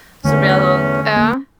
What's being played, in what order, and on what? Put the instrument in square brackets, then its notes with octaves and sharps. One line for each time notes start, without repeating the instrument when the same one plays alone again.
[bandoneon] E2 C#4 [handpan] D3 A3
[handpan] A#3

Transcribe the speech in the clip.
Så blir jeg sånn Ja.